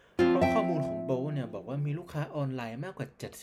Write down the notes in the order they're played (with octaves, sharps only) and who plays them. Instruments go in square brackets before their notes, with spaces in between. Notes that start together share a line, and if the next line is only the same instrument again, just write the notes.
[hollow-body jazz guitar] F3 C4 D4 [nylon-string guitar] F4
[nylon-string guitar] E5 G5